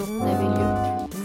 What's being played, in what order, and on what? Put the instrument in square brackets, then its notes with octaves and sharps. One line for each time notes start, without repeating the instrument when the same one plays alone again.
[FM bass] G2 [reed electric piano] G3 C4 F4 [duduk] G#3 [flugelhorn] F#5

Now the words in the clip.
ronde avait lieu Vous